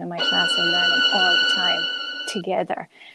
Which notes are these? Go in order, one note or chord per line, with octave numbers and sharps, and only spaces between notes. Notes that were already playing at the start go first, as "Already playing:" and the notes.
F6 F#6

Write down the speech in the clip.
in my class are learning all the time together.